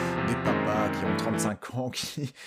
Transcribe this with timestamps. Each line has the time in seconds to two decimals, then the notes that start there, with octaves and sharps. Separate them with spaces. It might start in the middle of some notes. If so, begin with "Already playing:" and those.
Already playing: E2 C3 F3
0.16 E2 C3 F3
0.45 F#2 D#3 G#3 C4
0.74 F#2 D#3 G#3 C4
1.04 G2 E3 A3
1.34 E3 A3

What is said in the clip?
des papas qui ont 35 ans, qui,